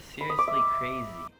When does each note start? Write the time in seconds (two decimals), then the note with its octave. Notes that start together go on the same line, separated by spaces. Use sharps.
0.21 B5
0.30 D#6
0.39 D6
0.47 E5